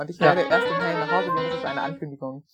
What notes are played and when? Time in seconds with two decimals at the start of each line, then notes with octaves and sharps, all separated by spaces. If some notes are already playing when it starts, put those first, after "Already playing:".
0.22 D4 F#4
0.36 C#4 G#4
0.50 C4 A#4
0.61 B4
0.66 D4 C#5
0.79 E4 A#4
0.89 D#4
0.94 A4
0.99 D4
1.08 A#4
1.18 B4
1.28 C5
1.37 C4 B4
1.51 C4
1.66 C#4